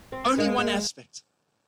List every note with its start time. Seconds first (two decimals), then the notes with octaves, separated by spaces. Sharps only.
0.12 C4
0.25 B3
0.38 G#3 A#3
0.58 G#3 A#3